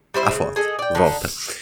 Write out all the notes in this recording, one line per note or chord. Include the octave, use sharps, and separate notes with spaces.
G3 E4 C5 E5
C#3
G#4 A4 D#5
D5 G5
D3 D#4